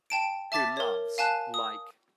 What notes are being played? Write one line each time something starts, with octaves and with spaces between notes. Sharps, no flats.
G5 A5 D7
E5 A5 D6 A6 B6
A#4 C#5
F5 G#5 A5 F#6
D#6